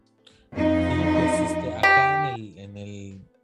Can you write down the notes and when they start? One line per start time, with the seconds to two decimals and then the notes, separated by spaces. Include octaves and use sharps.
0.55 F2 D#4
1.83 G4